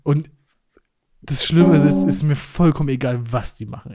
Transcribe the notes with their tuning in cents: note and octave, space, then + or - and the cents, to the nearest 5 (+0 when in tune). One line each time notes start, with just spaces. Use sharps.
G3 -45 C#4 +0